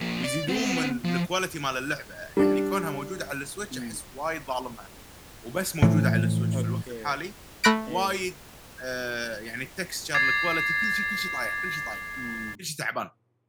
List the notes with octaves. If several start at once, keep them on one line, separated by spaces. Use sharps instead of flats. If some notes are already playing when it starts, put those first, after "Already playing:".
F3 A#3
D5
B3 C4
F3
G3 D4
A2 E3 F3
A3 B5 F#6 A#6 D7
D6 G#6 A6 C7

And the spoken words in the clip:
ويزيدون من ال quality مال اللعبة يعني كونها موجودة على ال Switch. أحس وايد ظالمها وبس موجودة على ال Switch في الوقت. الحالي إيه. وايد آه يعني ال texture ال quality كل شيء كل شيء طايح كل شيء طايح. كل شيء تعبان